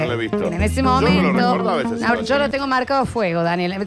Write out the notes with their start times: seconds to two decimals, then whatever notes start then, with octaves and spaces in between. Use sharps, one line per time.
0.09 A2
0.33 G#3
0.59 E2
0.84 G#3
1.09 F#3
1.34 A#3
1.59 A#3
1.85 A#3
2.09 A3
2.34 A3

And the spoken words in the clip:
sí, no lo he visto. En ese Yo no lo momento. recordaba esa No, situación. yo lo tengo marcado a fuego, Daniel.